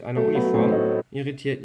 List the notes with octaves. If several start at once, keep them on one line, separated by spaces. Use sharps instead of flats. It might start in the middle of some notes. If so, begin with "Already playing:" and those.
F#3 A3
F#3 B3
A2 C4
A2 D#4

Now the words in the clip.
einer Uniform, irritierten